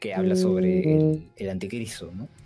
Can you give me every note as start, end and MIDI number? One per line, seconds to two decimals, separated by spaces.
0.17 0.84 54
0.84 1.12 51